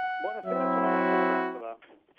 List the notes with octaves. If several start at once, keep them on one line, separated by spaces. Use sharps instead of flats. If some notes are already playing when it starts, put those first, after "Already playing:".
Already playing: F#5
F#3 C4 E4 E5
F#4